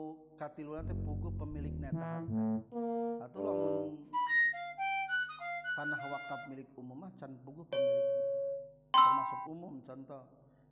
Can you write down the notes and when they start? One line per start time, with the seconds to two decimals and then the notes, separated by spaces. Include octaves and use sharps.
0.79 F#1
1.51 D#1
1.92 E3
2.28 A2
2.73 A#3
3.36 G2
4.13 B5
4.27 A#6
4.53 F5
4.77 G5
5.08 F#6
5.28 D#6
5.39 F5
5.63 F#6
5.78 F#6
5.98 F5
7.73 C#5
8.94 G5 B5 C6 E6